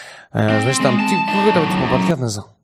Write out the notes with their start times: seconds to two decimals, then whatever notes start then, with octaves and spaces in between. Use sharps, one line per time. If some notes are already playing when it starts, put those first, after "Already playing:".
0.50 C4
0.81 G#3
1.00 A5
1.29 D#4 A5
1.55 A2 F#3
1.82 F#2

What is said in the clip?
Э, Значит, там какой-то типа банкетный зал.